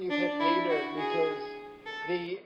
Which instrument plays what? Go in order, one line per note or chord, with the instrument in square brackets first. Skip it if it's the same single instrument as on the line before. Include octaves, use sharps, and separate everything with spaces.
[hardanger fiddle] D4
E4
F#4
G#4
A4